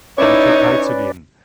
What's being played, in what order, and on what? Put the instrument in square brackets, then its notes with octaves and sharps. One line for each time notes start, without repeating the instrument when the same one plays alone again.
[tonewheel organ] C#4 B4 D5 [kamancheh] D#4 E4 [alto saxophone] C#5